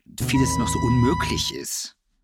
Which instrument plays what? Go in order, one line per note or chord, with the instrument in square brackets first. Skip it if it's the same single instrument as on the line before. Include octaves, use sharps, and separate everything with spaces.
[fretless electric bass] D2 B2
[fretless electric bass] A1 D#2 C4 [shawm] B5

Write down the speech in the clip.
vieles noch so unmöglich ist.